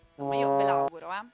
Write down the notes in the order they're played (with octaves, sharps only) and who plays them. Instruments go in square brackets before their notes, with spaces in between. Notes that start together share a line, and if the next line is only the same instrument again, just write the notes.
[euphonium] C#3